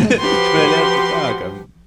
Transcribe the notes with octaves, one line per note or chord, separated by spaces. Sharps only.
F3 F#4 G4 B4 C6